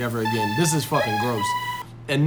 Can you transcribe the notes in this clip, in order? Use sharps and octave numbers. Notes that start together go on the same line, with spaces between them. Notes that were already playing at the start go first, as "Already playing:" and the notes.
A5
G#5
B5